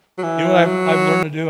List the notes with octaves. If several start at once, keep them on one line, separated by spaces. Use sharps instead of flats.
F#3
E3
F#3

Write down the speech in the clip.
You know what I've, I've learned to do?